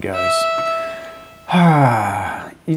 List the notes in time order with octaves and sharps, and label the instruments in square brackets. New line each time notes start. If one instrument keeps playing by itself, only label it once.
[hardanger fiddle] E5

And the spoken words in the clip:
guys. you